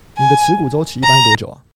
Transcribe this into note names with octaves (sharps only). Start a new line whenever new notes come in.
G#5
A#5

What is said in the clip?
你的持股周期一般是多久啊？